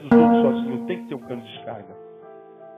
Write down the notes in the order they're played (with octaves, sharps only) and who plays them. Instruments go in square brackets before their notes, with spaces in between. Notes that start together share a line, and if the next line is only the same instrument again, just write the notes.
[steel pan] A#3